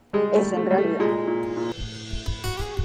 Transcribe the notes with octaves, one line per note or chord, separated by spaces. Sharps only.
G3 G#3
A3
G3
A3
G3
A3
A#2 G#3
A#2
A#2